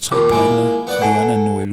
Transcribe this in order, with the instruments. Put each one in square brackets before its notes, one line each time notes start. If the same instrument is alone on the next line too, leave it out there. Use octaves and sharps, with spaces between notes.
[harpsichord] D#2 A#2 [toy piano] F4 A5 D6
[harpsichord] G#3 A#3 E4 [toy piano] G#5
[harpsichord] B3 D5 F#5
[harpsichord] A4 [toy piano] D5 F#5 G#5